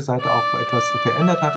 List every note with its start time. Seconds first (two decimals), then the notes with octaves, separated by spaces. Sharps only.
0.21 D5
0.70 D5
1.22 E5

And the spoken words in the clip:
Seite auch etwas verändert hat,